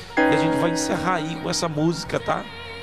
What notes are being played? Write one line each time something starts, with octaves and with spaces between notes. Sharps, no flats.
C#4 D#4 B4 G5 G#6 C7